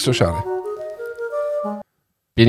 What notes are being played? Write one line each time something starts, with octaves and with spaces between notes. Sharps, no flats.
F4
D5
A#5
F#4
G#4
D#5
A#4
A#4
D5
G#3